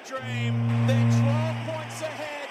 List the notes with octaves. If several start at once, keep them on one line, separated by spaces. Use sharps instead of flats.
A#2